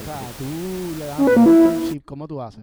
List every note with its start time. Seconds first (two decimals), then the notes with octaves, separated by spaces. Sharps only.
1.18 C#4
1.27 B4
1.37 A#3
1.46 E4